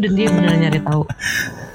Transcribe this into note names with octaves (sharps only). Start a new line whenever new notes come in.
G3 D4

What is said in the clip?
Dan dia benar nyari tahu.